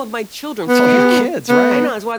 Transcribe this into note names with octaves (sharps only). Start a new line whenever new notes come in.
B3
B3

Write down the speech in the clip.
of my children. It's all your kids, right? I know. That's why